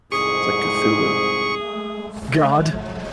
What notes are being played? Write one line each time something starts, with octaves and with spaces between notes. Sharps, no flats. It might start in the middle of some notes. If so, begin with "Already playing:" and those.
C2 F2 G#2 G#4 C#6 D#6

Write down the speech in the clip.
It's like Cthulhu. God,